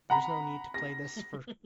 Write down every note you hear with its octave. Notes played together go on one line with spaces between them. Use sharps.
F#5 A#5 B5
A#6